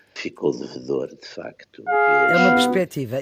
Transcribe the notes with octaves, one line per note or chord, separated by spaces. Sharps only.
G#4 F5
B3